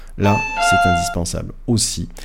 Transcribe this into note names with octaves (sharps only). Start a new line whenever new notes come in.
A5
F5